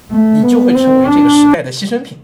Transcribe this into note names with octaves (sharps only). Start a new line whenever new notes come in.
A3
B3
C4
D4